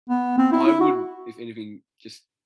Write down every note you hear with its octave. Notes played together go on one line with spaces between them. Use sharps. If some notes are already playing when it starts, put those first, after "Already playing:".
B3
C4
E4
E4
F#4